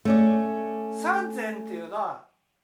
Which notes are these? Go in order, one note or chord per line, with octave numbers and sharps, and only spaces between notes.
A3 C#4 D5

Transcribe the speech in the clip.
三善っていうのは